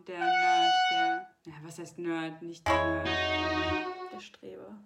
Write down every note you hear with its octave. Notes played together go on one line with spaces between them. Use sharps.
F#5
F2 G#3 E4 C#5
D#4 F#4